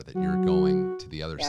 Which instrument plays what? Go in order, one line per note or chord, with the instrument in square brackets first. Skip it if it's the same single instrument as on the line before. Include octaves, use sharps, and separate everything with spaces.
[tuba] F#3 [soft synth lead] F#4